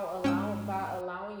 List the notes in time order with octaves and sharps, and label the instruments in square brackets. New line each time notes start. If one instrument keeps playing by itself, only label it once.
[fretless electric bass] G#2 [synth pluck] C#4 G5 E6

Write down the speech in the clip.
allowing by allowing